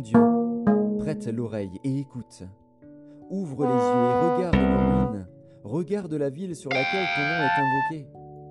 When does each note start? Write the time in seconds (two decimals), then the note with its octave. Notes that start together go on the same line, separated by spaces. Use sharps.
0.14 A#3
0.67 G#3
3.62 B3
4.53 C2 B3
6.72 F5 G5
7.40 A5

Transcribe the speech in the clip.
Dieu, prête l'oreille et écoute. Ouvre les yeux et regarde nos ruines, regarde la ville sur laquelle ton nom est invoqué.